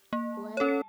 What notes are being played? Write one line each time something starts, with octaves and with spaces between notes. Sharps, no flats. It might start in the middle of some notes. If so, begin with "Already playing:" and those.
A#3
C#4 A4 C#5